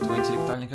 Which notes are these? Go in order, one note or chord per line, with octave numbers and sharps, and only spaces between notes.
A2 G4
F4
G4
E3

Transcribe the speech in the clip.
твой интеллектуальный